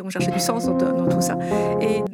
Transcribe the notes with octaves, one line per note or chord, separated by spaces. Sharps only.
F3
C4
F3
G#3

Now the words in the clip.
on cherchait du sens dans, tout ça, et